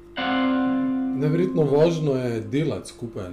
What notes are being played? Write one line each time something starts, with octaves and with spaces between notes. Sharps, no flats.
C4 D5 F5 F#5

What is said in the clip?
Neverjetno važno je delati skupaj.